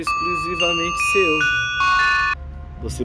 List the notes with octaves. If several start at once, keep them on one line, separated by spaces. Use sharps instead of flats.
D6
F7
D#7
F#6
C#6
A6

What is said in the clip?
exclusivamente seu. Você